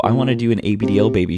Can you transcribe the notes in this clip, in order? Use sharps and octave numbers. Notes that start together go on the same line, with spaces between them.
A#2
C3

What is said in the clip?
I want to do an ABDL baby